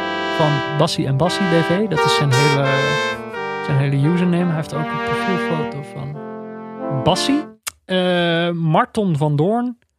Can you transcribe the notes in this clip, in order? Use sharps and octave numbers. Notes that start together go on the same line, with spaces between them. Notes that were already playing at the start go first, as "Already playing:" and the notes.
Already playing: G2 F3 A3 E4 G4
G2 D3 G3
E4 G4
A#2 A3 G4 A#4
G4 A#4
A4 C5
G2 D3 G3 G4 A#4
G4 A#4
C4
A#2 G3 A#3
C3 F3 A3
C4 E4
D4 F4